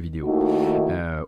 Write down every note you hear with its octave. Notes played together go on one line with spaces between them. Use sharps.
D#2 D#3 A3 D#4 E4 F#4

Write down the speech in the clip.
vidéo euh,